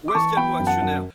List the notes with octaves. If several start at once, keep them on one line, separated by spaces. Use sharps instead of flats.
D6
E3 A5 C#6
B3 G5 B5
F#2
F#5 A5
F#2